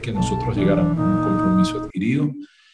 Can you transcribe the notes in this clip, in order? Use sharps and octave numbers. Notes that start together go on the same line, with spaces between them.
B1 A5
E3 D4
A#2 D#4